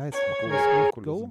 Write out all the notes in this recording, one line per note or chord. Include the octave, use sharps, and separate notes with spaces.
C#5
G#4 A#4 C#5 G#5